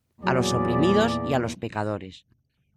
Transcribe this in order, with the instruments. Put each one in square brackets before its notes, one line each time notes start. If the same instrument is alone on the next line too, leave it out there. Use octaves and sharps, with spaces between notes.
[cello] E2 A#2 [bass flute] F#3 [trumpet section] G#4 D5